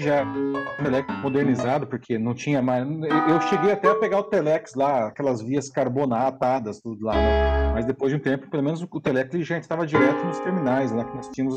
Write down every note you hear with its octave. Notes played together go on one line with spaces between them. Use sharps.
B4
A1
C#3
C#5
C#5
F1
B5
G2
E7
B2
D#5
B3 D#4 G5
A4 C#6
C#2 E4 G#4
C4 D4 G#4 A#4 D5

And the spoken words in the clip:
já Telex modernizado, porque não tinha mais. Eu cheguei até a pegar o Telex lá, aquelas vias carbonatadas, tudo lá, não. Mas depois de um tempo, pelo menos o Telex já estava direto nos terminais, né? Que nós tínhamos